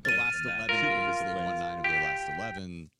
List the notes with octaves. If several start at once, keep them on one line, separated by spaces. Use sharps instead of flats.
F6 A6 D#7
F4 A#4
G4 G5